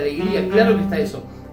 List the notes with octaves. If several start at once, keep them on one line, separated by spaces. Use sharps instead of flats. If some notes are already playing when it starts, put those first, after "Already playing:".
F#3
G3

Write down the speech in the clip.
alegría, claro que está eso.